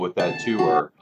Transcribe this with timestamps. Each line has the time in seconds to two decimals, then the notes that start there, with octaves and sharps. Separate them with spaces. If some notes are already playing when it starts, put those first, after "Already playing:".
0.20 A5
0.59 F#4